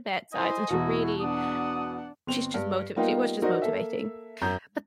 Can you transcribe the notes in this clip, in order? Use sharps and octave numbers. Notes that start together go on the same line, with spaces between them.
E4 C5 D#5 G#5
E2 B2 E4 F#4
B3 D4 F#5 D#6
G1 C4 F7
G2
G3 A#3 B3 D#4 F4 G4
D#4 F#4 A#4 C5 D5
A#3 A4 E5
F#2 A#5 G6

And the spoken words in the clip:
bad sides and she really she's just motivated it was just motivating but